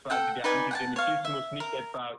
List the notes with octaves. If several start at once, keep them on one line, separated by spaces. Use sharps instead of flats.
A4 F#5 G5
D#4 B4 D5 G#5
F#5 G5 A5
C#5 F5
E5
A#4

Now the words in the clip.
quasi der Antisemitismus nicht etwa